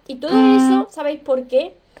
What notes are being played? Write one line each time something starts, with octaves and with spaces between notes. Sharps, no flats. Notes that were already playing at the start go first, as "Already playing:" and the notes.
C4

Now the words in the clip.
Y todo eso, ¿sabéis por qué?